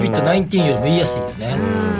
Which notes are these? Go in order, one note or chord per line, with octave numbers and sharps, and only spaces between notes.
G#2
G#2
G#2
B2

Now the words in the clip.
COVID-19 よりも言いやすいよね、